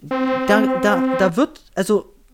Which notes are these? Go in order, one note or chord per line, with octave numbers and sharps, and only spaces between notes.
C4